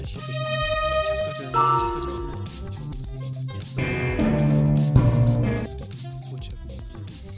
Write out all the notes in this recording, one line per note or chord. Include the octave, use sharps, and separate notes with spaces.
D#5
F4 F#4 A#4 A#5 D6 E6
E2 B2
D3 A3 D4
A#2 D4
G#3 A#3